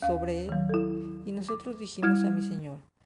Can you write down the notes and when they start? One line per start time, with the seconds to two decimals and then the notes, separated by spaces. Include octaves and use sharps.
0.02 D#2 F5
0.49 D#3 F#3
0.69 E4 A4
1.49 D6
2.03 G3 E4 F6 G#6